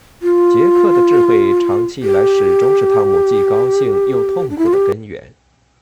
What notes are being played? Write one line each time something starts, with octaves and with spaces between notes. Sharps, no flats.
F4
G4
D4
E4
F4
G4